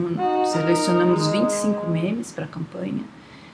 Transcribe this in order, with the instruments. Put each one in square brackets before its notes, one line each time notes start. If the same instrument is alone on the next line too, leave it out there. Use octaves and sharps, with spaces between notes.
[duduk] D#4 [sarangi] F#4
[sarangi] A#4
G#3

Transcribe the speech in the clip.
Selecionamos 25 memes para a campanha